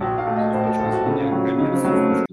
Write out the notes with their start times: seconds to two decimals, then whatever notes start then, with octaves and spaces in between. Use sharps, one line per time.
0.01 A#1 F#4
0.18 F5
0.27 A3
0.36 D#5
0.53 A2 C5
0.67 A4
0.79 A#1 A4
0.92 F#4
1.06 C#3 F4
1.32 F#3
1.58 C#3 D#4
1.76 C4
1.84 F#3
1.93 A3
2.11 A#3